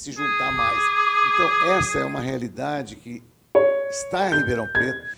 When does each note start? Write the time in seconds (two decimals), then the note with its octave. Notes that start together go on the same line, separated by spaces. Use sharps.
0.18 G#4
0.57 D6
3.55 C#5
4.32 G6
4.75 G#6